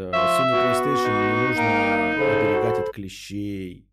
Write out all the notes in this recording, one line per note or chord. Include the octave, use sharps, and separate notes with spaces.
F3 E5 C6 C#6
B3 F#4 C#6
D#4
A#3 G5 A#5 F6
C#3 A4 C5 B5
F#4